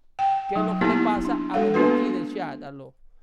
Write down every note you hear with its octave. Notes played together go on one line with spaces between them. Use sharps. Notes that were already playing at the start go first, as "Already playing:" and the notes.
G5
F#3 D#4
A#3 B3 D#4 E4 G4
D4
G#3 A4 F5
A#3 B3 D4 F#4 B4